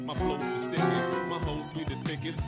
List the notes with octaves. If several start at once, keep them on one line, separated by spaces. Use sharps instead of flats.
F#3
G#4 A#4
F3 C#4 F#4 G4
C4 C5
B4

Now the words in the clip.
My flow's the sickest, my hoes be the thickest.